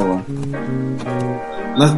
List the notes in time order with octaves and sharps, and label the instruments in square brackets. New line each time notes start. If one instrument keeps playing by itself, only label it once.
[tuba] C#3
C3
B2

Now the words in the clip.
weón. No,